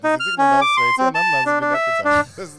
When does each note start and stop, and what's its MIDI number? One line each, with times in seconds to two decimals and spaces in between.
0.04 0.15 63
0.20 0.35 89
0.38 0.60 61
0.61 0.77 86
0.77 0.95 84
0.98 1.09 60
1.15 1.44 81
1.46 1.59 62
1.61 1.74 62
1.74 2.00 76
2.05 2.21 62